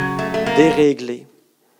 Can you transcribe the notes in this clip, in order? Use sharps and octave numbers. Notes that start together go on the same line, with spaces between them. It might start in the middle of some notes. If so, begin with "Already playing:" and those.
Already playing: C#3 F#3
A3
A3
A#3